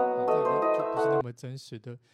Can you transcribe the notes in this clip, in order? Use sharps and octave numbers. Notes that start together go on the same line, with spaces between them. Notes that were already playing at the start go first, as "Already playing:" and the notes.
Already playing: F#3 B3 D#5 F#5
A3 D#5
C5
E4 D#5
E5
A3 F#5